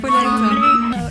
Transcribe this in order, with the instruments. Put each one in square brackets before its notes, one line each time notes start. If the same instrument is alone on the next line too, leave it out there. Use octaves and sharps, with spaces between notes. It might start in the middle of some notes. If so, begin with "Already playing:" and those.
Already playing: [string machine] A3
[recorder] C#6
D#6
[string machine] A#3 [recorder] D#6
[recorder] E6